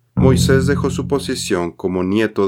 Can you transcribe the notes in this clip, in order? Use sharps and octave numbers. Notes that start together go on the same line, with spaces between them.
F1 B1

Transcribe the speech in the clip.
Moisés dejó su posición como nieto